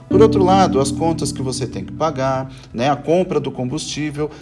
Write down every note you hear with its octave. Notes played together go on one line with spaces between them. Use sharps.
E2 B2 A#3 D4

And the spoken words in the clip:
Por outro lado, as contas que você tem que pagar, né, a compra do combustível